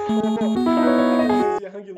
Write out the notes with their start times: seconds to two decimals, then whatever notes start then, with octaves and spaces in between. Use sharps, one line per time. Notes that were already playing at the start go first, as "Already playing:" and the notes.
Already playing: G#4
0.09 A3
0.24 A3
0.40 A3
0.56 B3 F#4
0.66 E4
0.77 D#4
0.83 B4
0.87 C#5
0.98 C#5
1.19 D#5
1.29 G#4
1.40 F#4